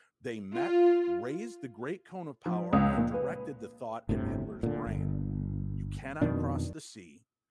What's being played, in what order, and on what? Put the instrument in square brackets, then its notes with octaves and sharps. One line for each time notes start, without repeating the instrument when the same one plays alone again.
[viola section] F4
[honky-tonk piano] F3
C#2
A#2
B4
[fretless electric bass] G1 D2 A2 C3
A#2 D3
G1
F2 B2 D#3 D4